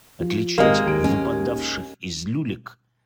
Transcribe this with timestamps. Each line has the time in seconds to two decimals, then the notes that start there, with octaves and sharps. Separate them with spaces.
0.21 F3
0.58 G#1 G#3 A#3 G4 D#5
0.86 D#2 D7
1.04 C#4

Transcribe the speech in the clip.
отличать выпадавших из люлек